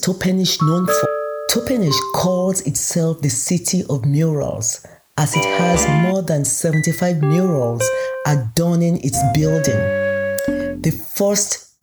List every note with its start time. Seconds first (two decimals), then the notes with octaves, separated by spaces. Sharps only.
0.60 C#6 E6
0.88 A4 D5 D#6 E6 G#6
1.87 G4 C6
5.34 G2 B5 D7 F#7
5.74 C#2 G#3 A3 F4 G4
6.73 B6
7.23 G4
7.80 C5
9.13 E1 D#2 C3 F5
9.41 C#5
9.67 G2
10.48 F1 B3 D4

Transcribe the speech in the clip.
Toppenish known for? Toppenish calls itself the city of murals as it has more than 75 murals adorning its building. The first